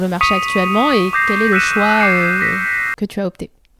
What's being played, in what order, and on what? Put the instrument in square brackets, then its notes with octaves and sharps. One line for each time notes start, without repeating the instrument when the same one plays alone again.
[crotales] C#6 D#6 B6 C#7 D#7 F7
D6 D#6 G6 A#6 C7
E6 F#6 B6 C#7 D#7 E7
D6 G6 C7 C#7 E7
D6 A#6 B6